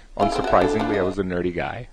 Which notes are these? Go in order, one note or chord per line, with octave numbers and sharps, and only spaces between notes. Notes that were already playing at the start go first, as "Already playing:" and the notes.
E4 G#4 F5
D#3 C4
F#4 E5
D4 A4
F3 D4
D#5